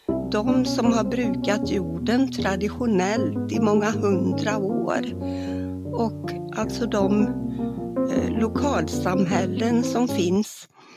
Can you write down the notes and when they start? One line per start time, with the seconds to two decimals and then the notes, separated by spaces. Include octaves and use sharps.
0.08 C2 E4
0.47 B2 D4
0.65 C#4
0.84 C2 C4
1.05 C4
1.23 B2 C#4
1.42 C#4
1.63 E2
2.00 B2
2.38 E2
2.78 B2
3.16 G#2 C4
3.35 B3
3.54 D#3 A#3
3.73 A3
3.93 G#2 A#3
4.12 C4
4.31 D#3 C#4
4.50 C4
4.69 F3 A#3
4.95 B3
5.08 F#2
5.21 C#4
5.47 F#2
5.85 D3
6.24 F3
6.63 C2
7.00 C2 C#4
7.20 B3
7.39 A#2
7.59 A#3
7.77 F3 A#3
7.96 C4
8.09 C4
8.16 F2 B3
8.35 A#3
8.55 F2 B3
8.73 A#3
8.93 D3 B3
9.13 C4
9.31 G#2 B3
9.57 B3
9.70 E3
9.83 C4
10.09 G#2 C#4